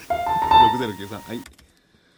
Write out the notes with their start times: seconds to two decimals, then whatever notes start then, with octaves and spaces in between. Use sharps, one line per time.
0.10 F5
0.26 A5
0.42 A#5
0.51 A5
0.60 A#5